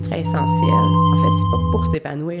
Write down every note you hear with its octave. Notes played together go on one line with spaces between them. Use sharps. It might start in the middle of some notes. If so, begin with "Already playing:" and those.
Already playing: G2 E3
A#5
C6
E2 E3